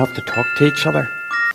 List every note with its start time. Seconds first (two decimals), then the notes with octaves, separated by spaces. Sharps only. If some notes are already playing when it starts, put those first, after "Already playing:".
Already playing: F6 C7 F7
0.29 F6 A6 E7
1.31 D6 F6 A#6